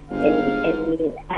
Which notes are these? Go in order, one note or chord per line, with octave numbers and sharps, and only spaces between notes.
G1 G#2 F5